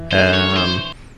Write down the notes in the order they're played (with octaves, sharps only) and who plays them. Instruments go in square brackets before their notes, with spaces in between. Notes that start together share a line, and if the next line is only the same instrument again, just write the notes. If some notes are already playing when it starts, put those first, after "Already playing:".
Already playing: [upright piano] E3
[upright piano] A3 D4 [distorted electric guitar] C5
[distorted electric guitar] C#5
[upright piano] E3 [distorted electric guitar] C5